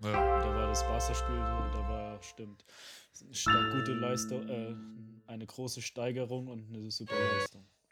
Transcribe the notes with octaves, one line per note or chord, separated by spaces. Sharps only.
B1 G4 A4 C5 F5 C6 E6
A2 A3 E6 A6 F7
G2 B4 C#5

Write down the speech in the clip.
Ja. Und da war das Barca-Spiel, da war ja, stimmt, gute Leistung, äh, eine große Steigerung und eine super Leistung.